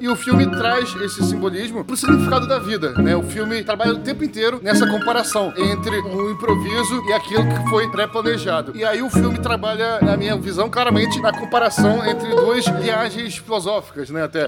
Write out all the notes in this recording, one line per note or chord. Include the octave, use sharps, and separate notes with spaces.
F6
G#2 F#3 C#4 F4 D#6
F#6
C#6
D#6
F#6
G#2 F#3 C#4 F4
D#6
F#2 D#3 G#3 C#4 F4 F6
D#6
F#2 D#3 G#3 C#4 F4 F6
F#6
C#3 G#3 D#4
C#3 G#3 D#4 G#6
F#6
G#6
F6
D#6
F#2 F3 G#3 D#4 C#6
B5
C#6
F#2 F3 G#3 D#4 B5
C#6
B5
B5
B2 A#3 D#4 G#5
C#6
D#6
B2 A#3 D#4 F#6
F#6
F2 C#3 F#3 A#3 D#4 D#6
F2 C#3 F#3 A#3 D#4
G#2 D#3 G#3 B3 D#4 C#6
A#5
B5
G#5
G#5
G#2 D#3 G#3 B3 D#4 F#5
A#4
A#4
B4
D#3 F#3 F5